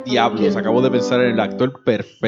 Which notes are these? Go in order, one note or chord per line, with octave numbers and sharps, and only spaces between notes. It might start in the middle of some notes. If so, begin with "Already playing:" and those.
Already playing: C4
G#3
G3
D4
B3
G3